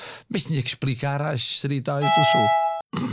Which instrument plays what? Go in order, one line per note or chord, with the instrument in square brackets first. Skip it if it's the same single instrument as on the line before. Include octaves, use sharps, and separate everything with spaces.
[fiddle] E5 [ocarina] G#5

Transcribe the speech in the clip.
mas tinha que explicar às distritais do Sul.